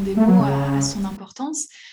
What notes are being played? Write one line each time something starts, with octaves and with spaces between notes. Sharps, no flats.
A3
F#3
C#3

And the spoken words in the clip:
des mots a son importance.